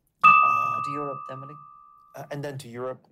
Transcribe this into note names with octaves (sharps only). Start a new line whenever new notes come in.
D6 D#6 E7